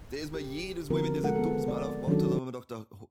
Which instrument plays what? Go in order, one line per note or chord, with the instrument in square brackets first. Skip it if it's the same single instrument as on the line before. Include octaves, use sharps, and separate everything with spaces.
[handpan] G4
D3 F3 B3 C4 F#4 A#4
G#3 A#3 A4 A#4 F#5
B3 A4
D5
D#3 F#3 C#4 D4 F#4 A4